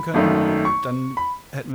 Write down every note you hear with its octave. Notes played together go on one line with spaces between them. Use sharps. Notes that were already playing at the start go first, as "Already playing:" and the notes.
Already playing: B5
G#1 F#2 D#3 A3 D#4
C#6
B5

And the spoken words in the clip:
können, dann hätten